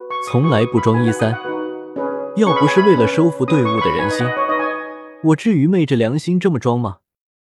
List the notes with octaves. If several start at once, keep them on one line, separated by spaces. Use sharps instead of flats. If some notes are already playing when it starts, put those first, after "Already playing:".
Already playing: F#4 B4
C#6
D#6
F#4 B4 C#6
D#6
B5
D#4 F#4 B4 G#5
F#5
D#6
F#5
D#4 F#4 B4
C#4 G#4 B4
C#4 G#4 B4 C#6
B5
G#5
B5
C#4 B4
C#4 B4 D#6
C#6
C#6
B5
D#4 B4 G#5
D#5
F#5
D#5
C#5
D#4 B4 D#5
G#5